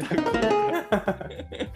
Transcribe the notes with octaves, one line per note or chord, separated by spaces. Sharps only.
D#4
A#4
A#3
A3
G#4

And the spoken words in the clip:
多幸感